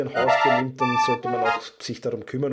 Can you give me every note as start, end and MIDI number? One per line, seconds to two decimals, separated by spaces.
0.15 0.23 41
0.15 0.23 54
0.15 0.23 59
0.15 0.23 75
0.15 0.23 77
0.15 0.23 90
0.27 0.60 74
0.27 0.60 76
0.27 0.60 77
0.27 0.60 81
0.27 0.60 82
0.81 1.14 81
0.81 1.14 86
1.24 1.44 66
1.45 1.56 77
1.45 1.56 80
1.45 1.56 82
1.45 1.56 84
1.45 1.56 87
1.45 1.56 89